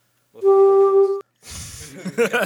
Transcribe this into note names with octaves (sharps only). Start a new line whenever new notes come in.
G4